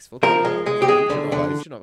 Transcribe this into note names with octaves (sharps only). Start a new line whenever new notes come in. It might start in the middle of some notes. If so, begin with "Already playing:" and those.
F3 A#4
G#3
G#3
G4
G#3 G#4
D3
D3